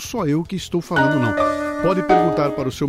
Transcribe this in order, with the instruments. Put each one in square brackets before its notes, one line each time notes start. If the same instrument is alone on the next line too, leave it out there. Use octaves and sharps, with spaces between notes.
[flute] D4 [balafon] D#5 G#5 [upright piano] A#5 F#6
[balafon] C#5 [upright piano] D#5 D6
[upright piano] D#4 G#4 [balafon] F#5